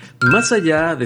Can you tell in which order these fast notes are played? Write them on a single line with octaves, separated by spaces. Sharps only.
F6 G6 E7